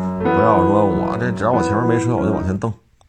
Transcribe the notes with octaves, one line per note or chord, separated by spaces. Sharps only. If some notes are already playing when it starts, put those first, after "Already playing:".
Already playing: F#2
A3
E3 B3
E3
F#2
F#2
E3 B3
E3
F#2 C#4
D#4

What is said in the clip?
不要说我这只要我前面没车我就往前蹬，